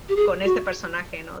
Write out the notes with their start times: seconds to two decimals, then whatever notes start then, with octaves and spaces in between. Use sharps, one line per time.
0.09 G4
0.16 G#4
0.45 F#4